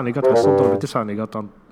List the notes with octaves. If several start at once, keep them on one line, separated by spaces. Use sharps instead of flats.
C3
A#2
G2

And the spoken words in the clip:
نقاط حيتصدروا بتسع نقاط